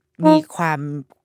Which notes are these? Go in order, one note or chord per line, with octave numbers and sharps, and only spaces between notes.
D#4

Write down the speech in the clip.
มีความ